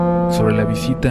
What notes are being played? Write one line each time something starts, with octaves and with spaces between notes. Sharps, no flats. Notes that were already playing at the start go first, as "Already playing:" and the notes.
Already playing: F3
E3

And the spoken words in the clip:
sobre la visita